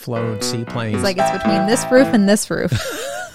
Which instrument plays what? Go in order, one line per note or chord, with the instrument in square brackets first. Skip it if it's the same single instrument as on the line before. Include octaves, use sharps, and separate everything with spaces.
[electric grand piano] B1 B4
B2
B1
B2
A1 E5 G5
A2 E3
A1
A2 E3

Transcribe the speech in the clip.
flown seaplanes." He's like, "It's between this roof and this roof."